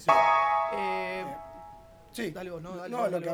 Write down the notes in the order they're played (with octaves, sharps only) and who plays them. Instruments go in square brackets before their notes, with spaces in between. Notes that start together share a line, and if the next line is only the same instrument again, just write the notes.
[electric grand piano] E5 G#5 A#5 C#6 D#6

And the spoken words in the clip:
sí. Eh, Sí, Dale vos, no, dale no lo dale que vos.